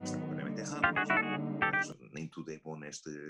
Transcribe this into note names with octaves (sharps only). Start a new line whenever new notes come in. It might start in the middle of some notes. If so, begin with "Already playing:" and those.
Already playing: G#2 D#3 F#3 B3
D3 G3 A#3 D#4
F4 G4
F#4 G#4
E4 F#4
A4
F#4 G#4
G4 A4
G4